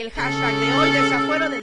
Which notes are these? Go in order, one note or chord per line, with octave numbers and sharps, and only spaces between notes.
C#3 A4